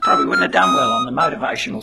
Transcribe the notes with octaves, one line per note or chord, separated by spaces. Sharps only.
E6
F6
D#6
E6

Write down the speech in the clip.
probably wouldn't have done well on the motivational